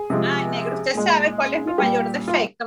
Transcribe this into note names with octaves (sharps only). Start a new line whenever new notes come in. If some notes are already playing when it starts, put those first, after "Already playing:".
Already playing: G#4
C3 F3 G#3
A#2 G#3
F4
A#2 G3 G4
F4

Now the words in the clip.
Ay, negro, usted sabe cuál es mi mayor defecto.